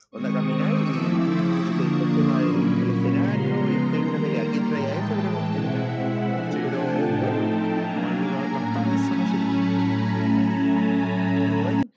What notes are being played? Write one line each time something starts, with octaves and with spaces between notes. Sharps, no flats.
D#3 G#3 C4 C#6 D#6
D6 E6
F3 A3 C4 E4
C#6 D#6
D3 F3 A#3 D4
C6 D6
A#2 F#3 A#3 C#4 B5 C#6
C#3 F3 G#3 B3 A#5 C6
D#3 G3 A#3
A2 E3 G#3 G5 A5
B2 G#3 C4 E4 E5 F#5
E5 F#5
C3 F3 A3 D4 F#5 G#5
G5 A5
A2 F3 A3 C4 D#4
F#3 A#3 D4 G#5 A#5
A2 F#3 A3 C#4
A5 B5